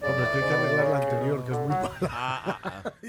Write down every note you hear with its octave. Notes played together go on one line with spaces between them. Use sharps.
C#3 D5
A2
G#2
B2
A2
C#3
D3
F#3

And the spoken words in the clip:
y Hombre, es que hay que arreglar la Que anterior, no- que es muy mala. Ah, ah, ah.